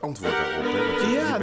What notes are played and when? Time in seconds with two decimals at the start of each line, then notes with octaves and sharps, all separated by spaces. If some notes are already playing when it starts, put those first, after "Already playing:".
0.24 G4 A#4 F#5
0.60 D3 B3 A#4 B4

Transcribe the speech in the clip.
antwoord daarop. Hè? Want je, Ja, je, bent